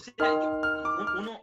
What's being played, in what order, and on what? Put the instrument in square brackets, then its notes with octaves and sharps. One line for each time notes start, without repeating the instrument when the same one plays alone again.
[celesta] D#4 A#4 D#5 G5 C6 [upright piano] F6
[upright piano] F6
D6
F6